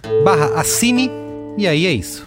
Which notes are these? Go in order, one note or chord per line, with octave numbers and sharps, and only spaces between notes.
A2
D4